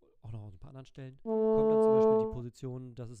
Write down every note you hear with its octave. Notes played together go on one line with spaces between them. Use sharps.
A3